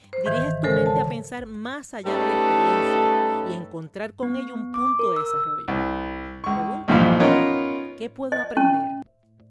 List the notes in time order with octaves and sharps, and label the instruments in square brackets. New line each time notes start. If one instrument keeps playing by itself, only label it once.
[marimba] C5
G#2 D#3 E3
C#3 G#3 A4 A#4 C5
A5
[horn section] G3 A3 C#4 D#4 A4 B4
[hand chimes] B3
D6
A#4
E6
[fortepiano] C2
C#2 C#6
B1 G2 A#2 E3 F3 F5
B3 C#4 D#4 F4 A#4 C#5
[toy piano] D#5
C#4